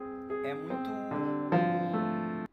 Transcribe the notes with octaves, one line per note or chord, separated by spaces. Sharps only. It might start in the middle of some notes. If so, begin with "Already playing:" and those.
Already playing: C4 G#4
G#4
C4
D3
F3
A3